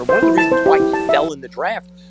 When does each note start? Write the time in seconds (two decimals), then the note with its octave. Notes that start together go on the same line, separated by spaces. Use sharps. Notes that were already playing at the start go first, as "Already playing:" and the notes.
0.09 C5
0.23 E4
0.38 A5
0.52 C5
0.66 G4
0.80 E4
0.93 A5
1.09 E5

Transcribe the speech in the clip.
And one of the reasons why he fell in the draft